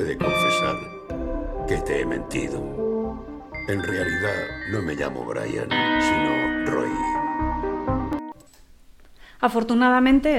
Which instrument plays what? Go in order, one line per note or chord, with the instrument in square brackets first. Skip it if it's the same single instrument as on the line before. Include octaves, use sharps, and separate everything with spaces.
[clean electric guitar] F3 D#5 [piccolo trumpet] D6
[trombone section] E4
G4
E4
C#2
A3
[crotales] C7
G6
A6
B6
A#6
[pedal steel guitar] B3 D#4